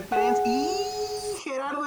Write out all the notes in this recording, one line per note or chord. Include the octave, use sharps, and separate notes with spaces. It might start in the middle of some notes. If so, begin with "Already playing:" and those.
G#4 F#5